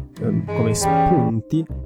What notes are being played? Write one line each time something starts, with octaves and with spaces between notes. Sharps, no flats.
G#2 E3
G2 E3 G#3
E2 C#3 E3 G3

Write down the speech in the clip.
eh, come spunti